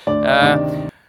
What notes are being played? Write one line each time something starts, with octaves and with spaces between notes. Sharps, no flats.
D2 D4 D5
D#5
C3 D#3 D4 D5